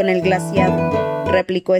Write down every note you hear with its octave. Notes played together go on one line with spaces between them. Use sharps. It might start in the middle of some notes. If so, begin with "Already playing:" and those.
Already playing: E5
E3 A3 D4
E3 B3 D4 B4
A4
B4
D3 A3 D4
D4 B4